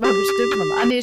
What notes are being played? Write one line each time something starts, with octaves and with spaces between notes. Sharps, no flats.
G4